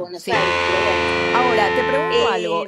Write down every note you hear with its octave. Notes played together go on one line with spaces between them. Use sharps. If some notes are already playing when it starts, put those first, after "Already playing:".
A4 C5